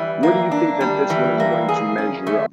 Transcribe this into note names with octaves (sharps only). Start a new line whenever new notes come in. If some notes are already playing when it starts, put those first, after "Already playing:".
Already playing: E3 G3
A#3
D4
G3
E3
A#3
G#4
C#4
A3